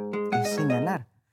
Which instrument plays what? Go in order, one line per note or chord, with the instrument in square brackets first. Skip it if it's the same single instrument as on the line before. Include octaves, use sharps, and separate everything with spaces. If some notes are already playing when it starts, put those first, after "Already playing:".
Already playing: [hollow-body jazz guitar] G#2
G#3
G#3 F#5
D#5
G#2
C#5
G#2 D#5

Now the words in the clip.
es señalar.